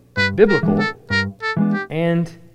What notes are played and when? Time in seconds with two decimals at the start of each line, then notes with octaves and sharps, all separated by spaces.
0.17 G2 B4
0.48 A#4
0.63 E3 G#3 B3 D4
0.79 A4
1.10 G2 A#4
1.42 A4
1.57 E3 G#3 B3 D4
1.73 G4